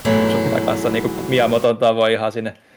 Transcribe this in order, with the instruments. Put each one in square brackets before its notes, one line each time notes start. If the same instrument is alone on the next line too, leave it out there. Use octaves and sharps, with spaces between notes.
[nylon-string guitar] G#2 B2 E3 F#3 G#3 A3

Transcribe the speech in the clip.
puksuttaa kanssa niin kuin Miyamoton tavoin ihan sinne